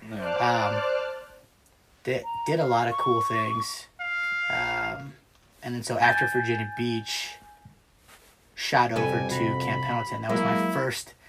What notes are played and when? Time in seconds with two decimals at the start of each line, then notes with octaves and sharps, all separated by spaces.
0.16 C5 D5 A5 D6 F6 F#6
2.24 A#5
2.59 F5
2.91 C#6
4.01 F5
6.02 G#5 G6 A6
8.96 F2 C3 G3 A4 B4 G#5
9.31 C3 F#4 B5
10.29 F#3 G#3 A#3 E4